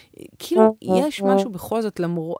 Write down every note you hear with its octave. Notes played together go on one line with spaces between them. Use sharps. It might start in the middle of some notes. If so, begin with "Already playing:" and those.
A3
F#3
G3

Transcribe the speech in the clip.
כאילו, יש משהו בכל זאת, למור...